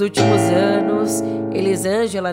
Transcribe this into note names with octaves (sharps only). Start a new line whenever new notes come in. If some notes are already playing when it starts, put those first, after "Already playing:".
A2 C#3 G4 E5 F5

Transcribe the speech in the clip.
últimos anos, Elisângela